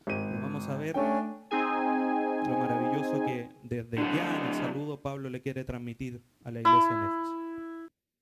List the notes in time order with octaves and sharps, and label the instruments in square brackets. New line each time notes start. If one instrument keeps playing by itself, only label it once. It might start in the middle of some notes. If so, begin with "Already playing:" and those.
[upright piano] G#1 D#7
[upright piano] A3 G5 [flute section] C#4 D4 G#5
[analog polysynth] C4 D#4 G#4 G#5
[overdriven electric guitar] D3 F#3
[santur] E4